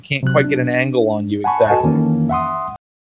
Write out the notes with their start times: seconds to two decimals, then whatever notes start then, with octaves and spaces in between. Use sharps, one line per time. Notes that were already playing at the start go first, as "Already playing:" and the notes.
0.23 C3 F#3 F#6
0.44 D4
1.44 F#5 G#5 A5 B5 C#6
1.68 F#4 A4 B4 D#5 G#5 A5
1.83 F2 D#3 E3 A#3 C#4
2.29 E5 F#5 C6 D#6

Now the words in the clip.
can't quite get an angle on you exactly.